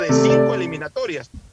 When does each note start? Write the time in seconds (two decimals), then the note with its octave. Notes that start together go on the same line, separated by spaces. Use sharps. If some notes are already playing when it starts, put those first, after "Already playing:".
Already playing: D5
0.09 C3 A3
0.30 D5